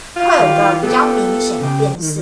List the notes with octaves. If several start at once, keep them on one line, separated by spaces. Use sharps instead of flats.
F4
G4
B3 F4 G4 A4
C#3 G4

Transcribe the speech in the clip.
会有一个比较明显的辨识。